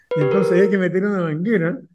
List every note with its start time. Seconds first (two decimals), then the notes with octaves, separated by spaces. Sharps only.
0.11 B4
0.21 G4
0.31 A#4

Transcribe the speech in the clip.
Y entonces había que meter una manguera